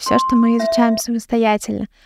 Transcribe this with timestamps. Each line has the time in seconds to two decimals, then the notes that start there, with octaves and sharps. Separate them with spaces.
0.06 C6
0.60 E5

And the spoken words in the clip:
все, что мы изучаем самостоятельно,